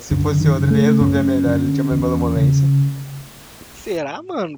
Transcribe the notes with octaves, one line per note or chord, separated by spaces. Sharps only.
F#2 D3
D#3
C#3
A3
F#2 C#4
D3
E2
C#3